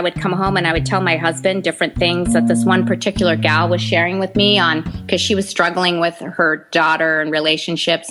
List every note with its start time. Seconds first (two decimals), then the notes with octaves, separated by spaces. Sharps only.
0.16 D#3
0.46 D3
0.76 C3
1.96 B2
2.25 A#2
3.16 A2
4.35 B2
4.86 F2
4.94 F#2